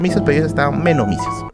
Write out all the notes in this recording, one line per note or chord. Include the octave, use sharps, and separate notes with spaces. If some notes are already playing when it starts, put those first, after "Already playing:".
A#1 G#2 E3 E5
F#5
B5
C#6